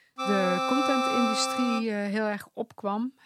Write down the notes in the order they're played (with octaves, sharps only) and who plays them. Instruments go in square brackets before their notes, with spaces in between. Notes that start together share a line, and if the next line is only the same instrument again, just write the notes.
[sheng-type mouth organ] C4 D6 E6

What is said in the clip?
de contentindustrie uh, heel erg opkwam.